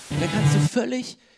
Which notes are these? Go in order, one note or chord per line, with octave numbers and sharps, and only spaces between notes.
D3
E3
D3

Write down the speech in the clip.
Da kannst du völlig